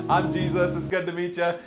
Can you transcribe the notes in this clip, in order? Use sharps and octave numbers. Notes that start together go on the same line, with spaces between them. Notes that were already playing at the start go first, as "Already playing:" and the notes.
Already playing: A#2 E3 F#4
C#2 D#4
C#2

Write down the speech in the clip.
I'm Jesus. It's good to meet you.